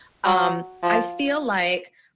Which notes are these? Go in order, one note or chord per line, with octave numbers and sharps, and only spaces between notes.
F#3
F3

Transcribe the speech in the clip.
Um, i feel like